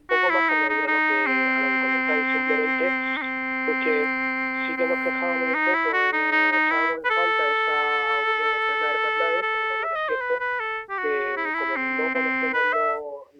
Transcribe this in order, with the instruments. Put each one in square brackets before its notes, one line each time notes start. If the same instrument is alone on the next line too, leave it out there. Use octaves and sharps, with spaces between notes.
[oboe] F#4
E4
D#4
D#4
D#4
C4
D#4
C4
C4
D#4
E4
F#4
D#4
D#4
D#4
E4
B4
A4
A4
E5
D#5
C5
B4
B4
A4
G4
F#4
E4
D#4
E4
C4
C4
B4
E5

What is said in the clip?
poco más que añadir a lo que, a lo que comentáis, simplemente pues que sí que nos quejábamos un poco eh, o echábamos en falta esa unión entre las hermandades, pero también es cierto que como no conocemos los,